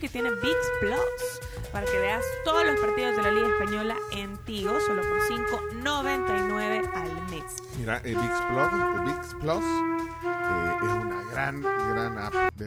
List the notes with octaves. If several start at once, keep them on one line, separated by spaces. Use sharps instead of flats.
A#4
B4
B4
C5
G#4
G#4
F#4
F4
F4
E4
F4
G4
F#4